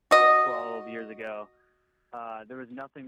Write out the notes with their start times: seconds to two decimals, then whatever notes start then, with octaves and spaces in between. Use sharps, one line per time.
0.11 F#4 D#5